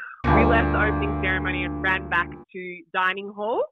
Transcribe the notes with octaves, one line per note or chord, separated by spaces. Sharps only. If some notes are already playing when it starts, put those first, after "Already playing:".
D2 G2 A#2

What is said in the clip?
we left the opening ceremony and ran back to dining hall